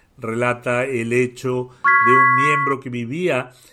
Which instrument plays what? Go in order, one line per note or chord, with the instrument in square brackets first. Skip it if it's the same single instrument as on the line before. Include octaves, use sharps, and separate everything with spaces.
[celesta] C#6 F6 G#6 B6